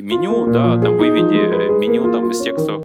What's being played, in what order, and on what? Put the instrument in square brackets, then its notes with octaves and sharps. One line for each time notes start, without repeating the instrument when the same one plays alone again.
[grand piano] F4
A#3
A#2
F3
G#4
D#4
F3
G#3
B4
G#4
A#3
F4
F4
C#4
D#3